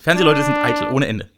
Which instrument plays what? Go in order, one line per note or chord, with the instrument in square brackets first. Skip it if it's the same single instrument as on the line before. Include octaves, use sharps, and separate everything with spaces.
[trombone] D4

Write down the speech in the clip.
Fernsehleute sind eitel, ohne Ende.